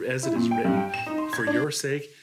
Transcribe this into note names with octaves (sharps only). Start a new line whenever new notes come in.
E4
A#2
G5
G2
G5
E7
D#4
C6
G#6
D4